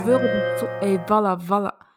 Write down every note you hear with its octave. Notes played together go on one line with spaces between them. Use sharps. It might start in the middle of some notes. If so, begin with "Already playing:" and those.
Already playing: A#2 F#3 A#3
C5 D#5